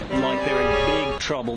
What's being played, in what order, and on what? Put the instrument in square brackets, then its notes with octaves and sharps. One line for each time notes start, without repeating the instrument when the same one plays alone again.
[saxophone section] G3 [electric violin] C4
[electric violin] G#4 G#5
[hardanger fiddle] C#5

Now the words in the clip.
like they're in big trouble.